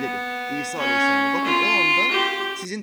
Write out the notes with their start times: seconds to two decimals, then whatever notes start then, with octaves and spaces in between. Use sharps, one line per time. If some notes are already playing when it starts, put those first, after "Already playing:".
Already playing: B3
0.78 C#4
1.45 F4
2.12 G4